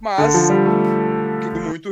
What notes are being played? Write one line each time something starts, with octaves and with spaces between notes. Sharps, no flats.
D3
F3
G3
A3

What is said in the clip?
mas que com muito